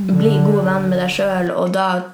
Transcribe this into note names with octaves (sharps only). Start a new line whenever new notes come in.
D3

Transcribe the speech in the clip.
bli god venn med deg sjøl, og da